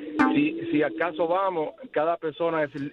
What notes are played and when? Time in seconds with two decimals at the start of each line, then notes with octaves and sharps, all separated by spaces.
0.19 C4 D4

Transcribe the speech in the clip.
si, si acaso vamos, cada persona es